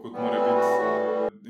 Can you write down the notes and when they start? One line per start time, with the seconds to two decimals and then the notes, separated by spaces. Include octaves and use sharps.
0.13 A2 E3 G3 B3
0.35 C4
0.56 F#4
0.78 A2 E3 G3 F#4